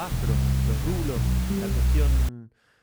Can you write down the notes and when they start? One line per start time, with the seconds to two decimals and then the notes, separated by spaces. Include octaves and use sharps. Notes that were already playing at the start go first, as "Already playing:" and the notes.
0.12 E1
0.27 C2
0.83 E1
1.16 B1
1.50 G3
1.69 B1